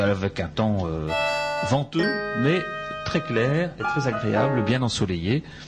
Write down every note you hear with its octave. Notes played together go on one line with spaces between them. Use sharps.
D4 E5
G#3 D#5 G6 A#6
G#5 D6 F6
D#5 E5 D#6 F#6
D#4 G#4 C#5 D#5 A5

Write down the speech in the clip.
avec un temps venteux, mais très clair et très agréable, bien ensoleillé.